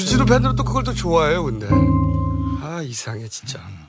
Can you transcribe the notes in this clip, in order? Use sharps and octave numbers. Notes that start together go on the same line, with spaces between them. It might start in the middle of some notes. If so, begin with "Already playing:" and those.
A1 B2 G#3
D2 G2 D#3 C4 C#4 C6